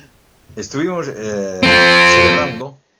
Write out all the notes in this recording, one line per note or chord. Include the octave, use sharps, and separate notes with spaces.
F3 C4